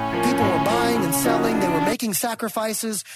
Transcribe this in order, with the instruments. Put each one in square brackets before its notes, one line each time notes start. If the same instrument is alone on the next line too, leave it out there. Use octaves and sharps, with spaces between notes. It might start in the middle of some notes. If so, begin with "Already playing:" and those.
Already playing: [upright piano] A2 [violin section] C#4
[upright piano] F3 A#3
A2
F3 A#3
[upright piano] C#3 [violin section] C#4
[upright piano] F3 A#3 D#4 F#4
[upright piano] C#3 [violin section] D4